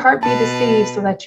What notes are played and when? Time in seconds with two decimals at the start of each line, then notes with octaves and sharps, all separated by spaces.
0.23 B2 B4 A5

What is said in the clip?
heart be deceived so that